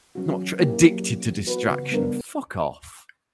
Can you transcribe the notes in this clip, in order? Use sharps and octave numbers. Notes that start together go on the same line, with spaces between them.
F#3 C#4 F#4
E3
A#3 E4 G4
F#3
C#4 G4
E3
B3 F#4 B4
C#3
G3 B3 D4 A#4